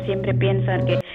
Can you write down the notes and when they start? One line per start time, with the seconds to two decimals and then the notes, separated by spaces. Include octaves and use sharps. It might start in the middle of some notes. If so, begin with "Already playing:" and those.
Already playing: B1 B2 G#3 C#5
0.26 B1 B2 G#3
0.76 B2 G#3 B3 C#5